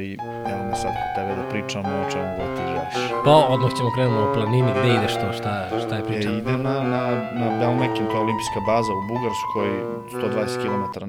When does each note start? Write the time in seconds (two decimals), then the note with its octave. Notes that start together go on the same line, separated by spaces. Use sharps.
0.19 A#2 G#5
0.45 G5
0.73 G5
0.87 G#5
0.96 F#5
1.01 G5
1.15 G5
1.29 C3 G#5
1.36 B2
1.43 C3
1.84 C#3 G5
2.03 G#5
2.21 E5
2.39 C3 F5
2.58 F#5
2.76 G#5
2.94 B2 G5
3.08 A#2
3.13 C6
3.22 B2
3.32 C3 A#5
3.50 C3 B5
3.68 B5
3.87 A#5
4.05 C#3 B5
4.19 B5
4.33 B5
4.46 A5
4.60 C3 E5
4.74 C3
4.79 E5
4.88 B2
4.97 A#2 G5
5.16 F5
5.43 F#5
5.71 A2
5.79 A#2
5.87 A2
6.25 A#2
6.44 C3
6.57 C3
6.63 C#3
6.81 B2 F5
6.95 E5
7.09 E5
7.23 F5
7.36 A2 F#5
7.50 G5
7.64 A5
7.78 A#5
7.92 A#5
8.10 B5
8.29 A#5
8.47 A5
8.65 B5
8.83 B5
9.02 B5
9.16 A5
9.29 B5
9.43 C6
9.57 A#2
10.13 B2
10.68 B5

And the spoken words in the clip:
i evo me sad kod tebe da pričamo o čemu god ti želiš. Pa odmah ćemo krenemo na planini, gde ideš to, šta, šta je priča? E, idem na, na, na Belmeken, to je olimpijska baza u Bugarskoj, 120 km